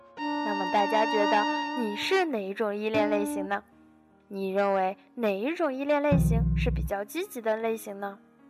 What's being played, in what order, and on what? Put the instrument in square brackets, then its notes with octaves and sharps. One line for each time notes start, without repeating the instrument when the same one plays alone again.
[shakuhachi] D4 [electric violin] A#5
[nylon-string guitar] D4
[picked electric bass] B1 D#3 F3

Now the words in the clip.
那么大家觉得你是哪一种依恋类型呢？你认为哪一种依恋类型是比较积极的类型呢？